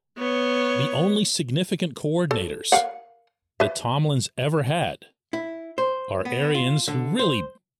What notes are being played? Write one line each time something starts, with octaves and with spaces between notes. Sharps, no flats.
B3 C#5
A4
A#4 F5 F#5
B4 E5
E4
C5
B3
F4
D3
C5